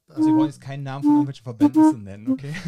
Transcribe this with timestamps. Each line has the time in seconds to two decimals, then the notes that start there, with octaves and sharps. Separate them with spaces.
0.18 D#4
1.03 D4
1.61 D4
1.75 D#4
2.27 C4